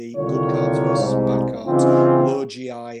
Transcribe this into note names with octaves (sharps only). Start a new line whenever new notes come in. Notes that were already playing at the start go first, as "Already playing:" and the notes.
C2 D3 D#3 A#3 F4 C#5
C2 G#2
C#3 E3 C4 C#4 D#4 F4